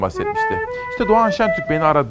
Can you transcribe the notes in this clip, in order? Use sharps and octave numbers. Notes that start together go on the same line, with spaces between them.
F#4
G#4
A4
B4
B4
D5
D5
E5
E5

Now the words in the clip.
bahsetmişti. İşte Doğan Şentürk beni aradı